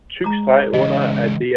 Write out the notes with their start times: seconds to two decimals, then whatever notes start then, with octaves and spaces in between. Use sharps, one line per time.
0.24 G#3 A#5 D6
0.74 C#3 E3 D#5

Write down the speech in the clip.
tyk streg under, at det